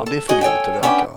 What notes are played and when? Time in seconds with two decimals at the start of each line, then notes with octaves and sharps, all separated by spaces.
0.06 A4
0.29 F#4 G#4 D#5
0.41 A4 C#5 G5 G#5
0.83 B3 C#4 D4 E5 G5